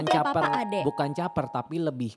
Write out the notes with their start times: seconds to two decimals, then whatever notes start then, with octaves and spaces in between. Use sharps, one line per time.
0.07 D#5 F#5
0.41 G#5 A#5